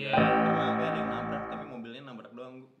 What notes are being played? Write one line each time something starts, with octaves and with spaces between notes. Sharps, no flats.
A1 G5